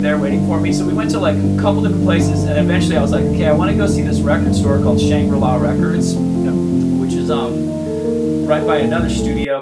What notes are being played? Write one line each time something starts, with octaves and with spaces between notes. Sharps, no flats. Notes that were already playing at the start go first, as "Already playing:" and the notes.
Already playing: G1 G2
D#3
G1
G2
G1
D#3
G1
G2
G1
D3
F3
G2
G1
D3
F3
D#2
F1
D3
F1
D#2
F1
D3
F1
G2
G1
D3
A3
G2
G1
D3
A3
F3
C3
C4
F4
F3
C3
C4
F4
A#3
D#3
D#4
A4
A#3
D#3
D#4
A4
A#2
C2
A3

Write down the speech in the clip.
there waiting for me so we went to like a couple different places and eventually i was like okay i want to go see this record store called shangri-la records Yep. which is um right by another studio